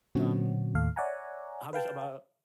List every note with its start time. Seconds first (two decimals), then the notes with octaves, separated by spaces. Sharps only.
0.15 A#2 D3 F#3 C4 C#4 F#4
0.75 D#2 A2 A4 F5
0.96 C#5 D5 E5 F#5 G#5 A#5
1.73 B4 F5 G5 A5